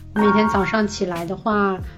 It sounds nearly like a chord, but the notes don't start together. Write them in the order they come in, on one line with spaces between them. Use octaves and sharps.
G6 A#5 C#6 F6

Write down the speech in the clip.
每天早上起来的话。